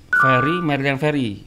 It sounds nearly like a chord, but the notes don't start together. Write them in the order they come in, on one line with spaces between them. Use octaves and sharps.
F#6 F6 D6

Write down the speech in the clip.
Ferry Merlian Ferry.